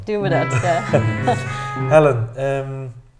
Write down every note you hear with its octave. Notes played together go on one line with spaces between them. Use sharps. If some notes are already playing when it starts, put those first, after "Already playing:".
C#3
C3 E4
G#4
A2 E4
G#2
C3 F#4
G#4
C3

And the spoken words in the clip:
Doen we dat, ja. Helen, ehm,